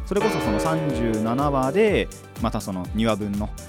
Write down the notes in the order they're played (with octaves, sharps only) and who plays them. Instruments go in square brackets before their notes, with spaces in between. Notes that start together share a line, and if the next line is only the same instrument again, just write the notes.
[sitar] D#2 A4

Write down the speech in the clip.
それこそその37話で またその2話分の